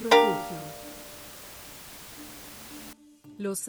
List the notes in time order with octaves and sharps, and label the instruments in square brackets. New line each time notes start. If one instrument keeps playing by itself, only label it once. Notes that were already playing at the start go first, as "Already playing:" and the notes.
[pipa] D4 G4 A#4 F5